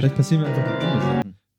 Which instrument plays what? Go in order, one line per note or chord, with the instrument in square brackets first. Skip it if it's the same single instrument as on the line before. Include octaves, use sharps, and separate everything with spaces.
[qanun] G3
C3 D#3 A#4 B4
F4 D6
C#3 G4 D5 D6
F#3 A#3 C#4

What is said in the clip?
vielleicht passieren mir einfach nur dumme Sachen.